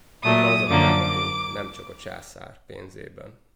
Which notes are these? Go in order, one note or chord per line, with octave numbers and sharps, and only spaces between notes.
A#2 F#3 A3 D#6
F#2 D3 F3 A#3 D6